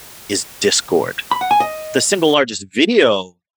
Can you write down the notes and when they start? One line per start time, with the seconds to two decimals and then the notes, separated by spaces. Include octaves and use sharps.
1.31 B5
1.41 F#5
1.51 G#5
1.60 D#5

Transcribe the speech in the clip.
is Discord. The single largest video